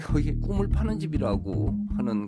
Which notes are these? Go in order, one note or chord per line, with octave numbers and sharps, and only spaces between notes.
D#1
D#1
C#2
D#3
G2
F2
G#2
G#3
G#3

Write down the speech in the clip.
거기 꿈을 파는 집이라고 하는